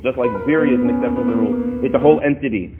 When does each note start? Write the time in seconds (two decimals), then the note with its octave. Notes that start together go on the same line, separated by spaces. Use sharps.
0.23 B4
0.35 A#4
0.58 B3
0.69 B3
0.85 C#4
1.00 A#3
1.16 B3
1.28 A#3
1.52 A#3
2.01 A#3